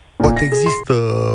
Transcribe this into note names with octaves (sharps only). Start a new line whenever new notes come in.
A#2
A#6
G#4
C6